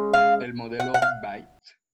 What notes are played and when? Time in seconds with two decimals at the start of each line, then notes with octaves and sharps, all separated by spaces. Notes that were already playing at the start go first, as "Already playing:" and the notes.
Already playing: C#3 G#3
0.14 F5
0.80 F#5
0.94 F#5
1.02 F5